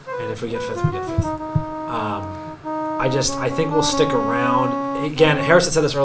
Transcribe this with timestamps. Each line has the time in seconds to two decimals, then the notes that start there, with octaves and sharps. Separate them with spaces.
0.07 C5
0.12 B4
0.55 B4
0.76 F4
0.92 F#4
1.07 E4
1.23 D#4
1.39 D#4
2.64 D#4
3.28 C#4
3.49 C#4
3.70 D4
3.91 C#4
5.18 C4
5.38 C#4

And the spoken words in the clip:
and if we get fifth, we get fifth. Um, I just I think we'll stick around. Again, Harrison said this earlier.